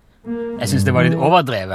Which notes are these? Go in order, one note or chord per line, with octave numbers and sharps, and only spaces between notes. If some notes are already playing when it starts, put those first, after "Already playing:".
A#3
G2
E3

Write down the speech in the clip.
Jeg syns det var litt overdrevet.